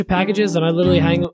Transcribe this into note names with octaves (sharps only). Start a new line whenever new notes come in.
E3 G3 D4 G4
F#2 D3 G3 C#4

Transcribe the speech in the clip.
of packages and I literally hang